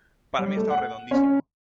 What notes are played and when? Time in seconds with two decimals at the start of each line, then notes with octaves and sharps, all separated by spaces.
0.38 G3
0.57 A3
0.70 F#5
1.11 C#4